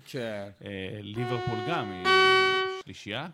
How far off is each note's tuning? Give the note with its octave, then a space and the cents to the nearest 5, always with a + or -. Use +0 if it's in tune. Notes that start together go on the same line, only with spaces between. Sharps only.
F#4 -20
F#4 +40